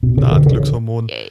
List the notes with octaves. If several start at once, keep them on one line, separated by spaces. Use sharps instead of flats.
B2
C#3
D3
C#3